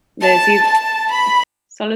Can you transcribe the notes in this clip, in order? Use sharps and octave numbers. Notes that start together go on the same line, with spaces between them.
A5
A5
B5